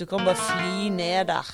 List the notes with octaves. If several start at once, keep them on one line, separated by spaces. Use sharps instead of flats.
A#3
A4
A3
F#4
F4